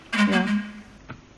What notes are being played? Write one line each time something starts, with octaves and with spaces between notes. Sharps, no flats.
A#3
G#3
A#3
G#3